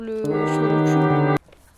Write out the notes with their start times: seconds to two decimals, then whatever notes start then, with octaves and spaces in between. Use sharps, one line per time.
0.24 D3
0.30 D#3 F#3 B3 D#4 G4
0.70 D#3
1.10 D3